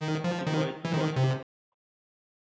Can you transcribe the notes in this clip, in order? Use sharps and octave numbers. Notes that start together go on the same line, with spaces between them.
D#3
F3
D#3
E3
D#3
C3